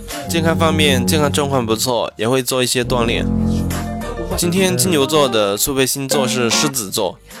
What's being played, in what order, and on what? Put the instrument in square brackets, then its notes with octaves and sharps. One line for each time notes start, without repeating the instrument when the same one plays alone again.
[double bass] G1 F#2
[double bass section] F1
[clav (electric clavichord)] G#2
D2
B2
G#2
D#4
G3
G4
[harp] G#3 A3 [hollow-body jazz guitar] C5 F#5
[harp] G3 A3 [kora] C#4 A#4 [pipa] F4 C#5 B5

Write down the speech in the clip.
健康方面健康状况不错，也会做一些锻炼。今天金牛座的速配星座是狮子座，